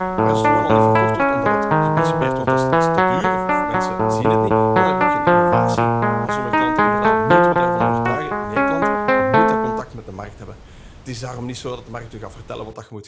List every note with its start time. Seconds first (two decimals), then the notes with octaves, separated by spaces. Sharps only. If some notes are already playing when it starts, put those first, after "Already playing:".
Already playing: F#3
0.18 A2
0.45 D4
0.70 A2
0.95 E4
1.20 C#4
1.46 G#3
1.71 D#3
1.97 E3
2.21 C3
2.47 C3
2.73 E3
2.98 F#3
3.24 F#3
3.49 D4
3.74 F#3
4.00 A2
4.25 A2
4.51 A2
4.76 F#3
5.01 D4
5.27 F3
5.53 A#2
5.78 A#2
6.02 G#3
6.29 G#3
6.53 D#4
6.79 G#3
7.05 A3
7.30 F3
7.56 F3
7.80 A#2
8.06 F#4
8.31 G#3
8.56 C#4
8.82 G#3
9.08 C4
9.34 A3